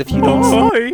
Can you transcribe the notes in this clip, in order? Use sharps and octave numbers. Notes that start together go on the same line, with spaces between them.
E2 C3 G3 B3 C4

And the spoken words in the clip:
if you don't s-